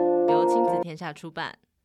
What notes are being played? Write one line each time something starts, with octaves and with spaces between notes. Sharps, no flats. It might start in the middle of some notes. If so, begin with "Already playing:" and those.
Already playing: F3 D4
A#3
F3